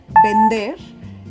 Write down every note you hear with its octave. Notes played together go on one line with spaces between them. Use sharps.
A5